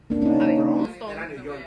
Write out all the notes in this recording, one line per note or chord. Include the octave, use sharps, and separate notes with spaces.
A#3 D4
C#4 D#4